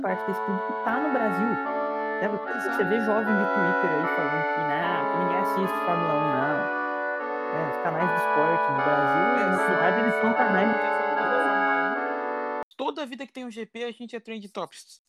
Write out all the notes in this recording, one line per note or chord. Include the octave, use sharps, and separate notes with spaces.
A3 E4 A4 C#5 F#5
C#4 F#4 A4 C#5
A3 D4 A4 D5
C#4 F#4 C#5
C#4 F#4 B4 E5
D4 A4 D5 F#5
G#3 C#4 E4 A4 C#5
A3 D4 G#4 D5 G#5
D4 F#4 B4 D5
B3 D4 F#4 A4 C#5
A3 E4 B4 D5 G#5
C#4 G#4 D5 F#5
A3 E4 A4 D5 F#5
G#3 D4 A4 C#5 F#5
C#4 E4 G#4 C#5 F#5
B3 D4 F#4 A4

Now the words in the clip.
parte desse público tá no Brasil. Até você, você vê jovem de Twitter aí falando que não, que ninguém assiste Fórmula 1, não. Né, os canais de esporte no Brasil, É, na só, verdade, eles são canais. de acontece alguma coisa na. Fórmula 1, toda vida que tem um GP a gente é trend tops.